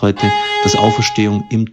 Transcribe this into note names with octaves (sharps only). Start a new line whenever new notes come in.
G#4